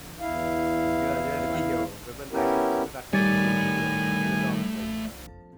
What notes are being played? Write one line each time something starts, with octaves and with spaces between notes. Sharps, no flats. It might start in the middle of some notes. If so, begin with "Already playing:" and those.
E2 E4 F5
B3 C#4 E4 G4 A#4
D#3 G3 A3 C#5 D5 G#5